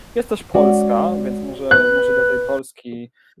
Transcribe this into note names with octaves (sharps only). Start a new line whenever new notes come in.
G#3 C#4 F#4 D5
B3 B4 F#6